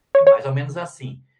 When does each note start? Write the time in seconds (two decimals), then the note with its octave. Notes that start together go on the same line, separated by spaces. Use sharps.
0.15 C#5
0.27 C#5